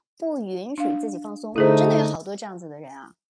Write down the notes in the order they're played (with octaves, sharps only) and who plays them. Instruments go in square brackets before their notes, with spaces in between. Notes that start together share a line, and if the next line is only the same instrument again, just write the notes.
[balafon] D4 F5
[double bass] D3 D#4 [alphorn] A3 [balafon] E4 G#4 C5